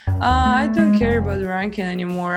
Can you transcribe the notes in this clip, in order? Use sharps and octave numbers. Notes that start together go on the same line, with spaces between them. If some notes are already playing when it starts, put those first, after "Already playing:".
F#2
D#2
A3
G#3
F1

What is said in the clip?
Uh, I don't care about the ranking anymore.